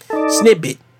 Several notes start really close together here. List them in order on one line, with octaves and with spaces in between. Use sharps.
A4 D#4 D5